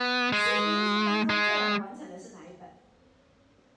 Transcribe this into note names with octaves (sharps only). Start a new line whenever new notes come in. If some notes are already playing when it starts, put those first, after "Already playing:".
Already playing: B3
G#3
G#3